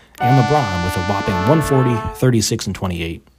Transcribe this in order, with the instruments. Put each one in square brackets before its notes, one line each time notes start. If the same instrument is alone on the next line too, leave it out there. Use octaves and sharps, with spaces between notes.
[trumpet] D4 [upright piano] F#5
[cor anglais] A3 [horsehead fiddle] A4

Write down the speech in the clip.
And LeBron with a whopping 140, 36, and 28.